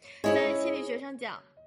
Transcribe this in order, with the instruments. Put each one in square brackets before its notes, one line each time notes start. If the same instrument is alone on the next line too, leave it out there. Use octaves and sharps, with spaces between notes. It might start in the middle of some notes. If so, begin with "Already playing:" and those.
[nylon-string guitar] C#4 E4 C#5 [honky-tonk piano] G#4 D#5